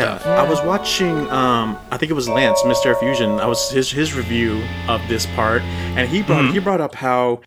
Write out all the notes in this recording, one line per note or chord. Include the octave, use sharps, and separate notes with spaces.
D5 F#5 A5 B5
A3 F#4 F#5
C#5 D5 E5 A#5 C#6
F2 C#3 D4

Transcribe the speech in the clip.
stuff. Yeah. I was watching. Um, I think it was Lance, Mister Fusion. I was his his review of this part, and he brought he brought up how